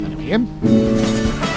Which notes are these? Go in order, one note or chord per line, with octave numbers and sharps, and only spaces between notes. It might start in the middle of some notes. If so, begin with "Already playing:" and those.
Already playing: D#3 G#3
B2 A3 C#4 E4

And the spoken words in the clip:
dara bai, eh?